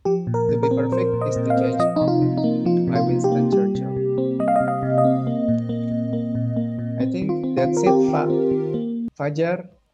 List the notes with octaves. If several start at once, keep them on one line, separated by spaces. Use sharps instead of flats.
F3 G4
A#2
A#4
A#2
A#4
C4
F3 C5
A#2
D#5
A#2
F5
C4
F3 D#5
D#4
C3
F4
C3
D#4
A#3
F3 F4
C3
F4
C3
G4
A#3
G3 G4
C3
C3
C4
G3 D#5
F5
D#5
C3
F5
C3
D#5
C4
A#3
A#2
A#3
A#2
A#3
A#2
A#3
A#2
C4
D#3
F4
C4
F4
D#3
A#4
C4 G4
D#3
C4
D#3
A#3